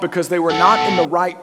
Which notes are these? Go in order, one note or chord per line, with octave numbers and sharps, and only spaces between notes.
B1 F2 A4 F#5